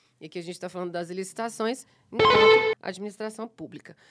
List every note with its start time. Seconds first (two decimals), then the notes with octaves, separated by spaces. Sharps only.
2.20 A4
2.25 C6
2.30 B4
2.35 A4